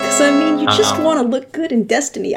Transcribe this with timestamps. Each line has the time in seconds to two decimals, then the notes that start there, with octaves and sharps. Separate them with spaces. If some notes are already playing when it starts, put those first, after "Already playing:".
Already playing: C#3 G#3 C4 C#5 E5
0.75 C#5 E5